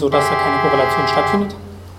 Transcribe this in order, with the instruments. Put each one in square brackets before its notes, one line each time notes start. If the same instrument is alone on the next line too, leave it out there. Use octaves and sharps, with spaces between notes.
[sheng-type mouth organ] G4 G#4 E5 C6 D6